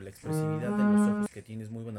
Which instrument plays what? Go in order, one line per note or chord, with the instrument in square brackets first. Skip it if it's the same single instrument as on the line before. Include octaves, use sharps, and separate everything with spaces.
[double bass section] D#3
G#3